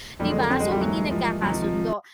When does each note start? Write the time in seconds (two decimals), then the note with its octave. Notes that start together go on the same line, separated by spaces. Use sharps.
0.19 F2 D3 F#3 G3
0.30 G#3
0.40 A#3
0.50 C4
0.60 G#3
0.71 G3
0.81 G#2 E3 F#3 G3 A#3
1.11 F3
1.42 C#2 C3 D#3 F#3
1.52 F3
1.62 F3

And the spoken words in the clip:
'Di ba So hindi nagkakasundo.